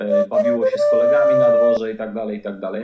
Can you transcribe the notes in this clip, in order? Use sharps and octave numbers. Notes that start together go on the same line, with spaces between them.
D5
D#5
D5
C5
C5
D5